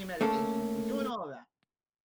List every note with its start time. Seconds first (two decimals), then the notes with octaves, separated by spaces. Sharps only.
0.21 A3 A#3 C#4 A4